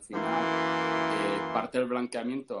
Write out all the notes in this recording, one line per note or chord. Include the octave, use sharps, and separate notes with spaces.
F#2 E3 A#3 E4 C6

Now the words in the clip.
final, eh, parte del blanqueamiento